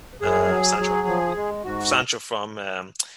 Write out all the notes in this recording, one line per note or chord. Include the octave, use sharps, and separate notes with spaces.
F#2 G#4
F#3
F#3
F3
G#3
G#2 F#4